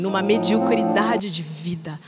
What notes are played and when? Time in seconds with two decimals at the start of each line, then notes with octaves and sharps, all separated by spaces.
0.06 F3 D#4
0.11 A2
0.33 D#4
0.60 C4
0.86 D4